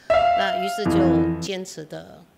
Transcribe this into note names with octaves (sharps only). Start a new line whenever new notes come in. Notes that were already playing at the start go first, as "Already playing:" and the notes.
E5
F5
F2 E3